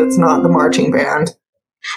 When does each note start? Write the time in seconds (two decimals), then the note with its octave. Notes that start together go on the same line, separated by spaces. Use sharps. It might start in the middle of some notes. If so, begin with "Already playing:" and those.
Already playing: C4 C5
0.29 C#4 F4
0.76 B3